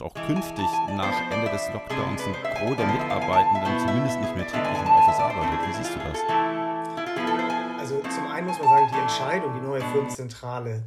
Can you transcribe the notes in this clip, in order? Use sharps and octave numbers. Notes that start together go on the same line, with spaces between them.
E3 G#3
G#5
A5
G#5
D5
F3 B3 D4 C5
C5
D5
E5
C3 G#3 D4 G#4
B4
C5
E5
G#5
G#5
D3 F3 B3 E4 D5
C5
E5
F5
G#5
A5
E5
B2 B3 E4 C5
E5
E5
G#4
D5
D3 G#3 B3 D4 E5
G#5
G#5
A5
G#5
E5
D5
C5
E3 A3 C4 A4
G#4
G#4
E4
F4
G#4
A4
E3 A3 E4
E4
F4
F3 B3 E4 G#4
A4
C5
G#5
F3 A3 C4 E4
G#5
A5
G#5
E3 A3 D4
B2 G#3 D4